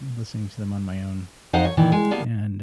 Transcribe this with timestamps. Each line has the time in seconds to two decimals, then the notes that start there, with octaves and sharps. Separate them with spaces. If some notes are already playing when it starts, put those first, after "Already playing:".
1.53 F2 D#4 C5 F5 F#5
1.65 C#5
1.77 A#2 D#3 E3
1.92 G#3
2.11 G3 A#3 B3 F5 A5